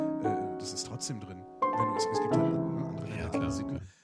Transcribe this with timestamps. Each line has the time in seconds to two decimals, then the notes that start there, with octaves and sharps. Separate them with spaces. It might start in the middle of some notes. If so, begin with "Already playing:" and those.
Already playing: D#3 C#4 D#4 D#5
0.24 F#4 F#5
1.62 C5 C6
1.73 A5
1.80 C5 C6
1.96 A4 A5
2.14 G#4 G#5
2.30 C#2 C3 E3 E4 E5
3.34 C#4 C#5